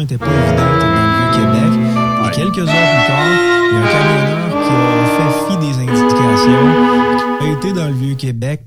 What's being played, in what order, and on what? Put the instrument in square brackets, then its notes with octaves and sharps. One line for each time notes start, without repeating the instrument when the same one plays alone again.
[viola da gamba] E2 C#3 A#4 [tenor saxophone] A#3
[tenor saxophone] E4
[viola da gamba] C4
B2 A3
[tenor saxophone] D5
[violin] D4 F#4 [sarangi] E5
[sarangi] F4 [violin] A#6
[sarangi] G#3 [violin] D#4 G4
[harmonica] D#3 D4
[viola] B3 G#4